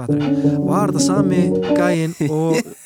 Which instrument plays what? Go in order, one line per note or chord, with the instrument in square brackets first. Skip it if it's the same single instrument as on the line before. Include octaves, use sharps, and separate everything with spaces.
[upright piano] D3
C#4
D3
F#3
D3
C#4
D3
F#3
A#4
D4